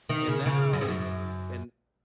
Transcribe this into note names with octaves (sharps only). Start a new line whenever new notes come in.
D#3
C#3
C#3
F#2
G#2
F#2